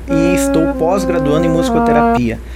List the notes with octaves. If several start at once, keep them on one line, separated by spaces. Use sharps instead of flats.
C#4
C4
A#3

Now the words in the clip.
E estou pós-graduando em musicoterapia,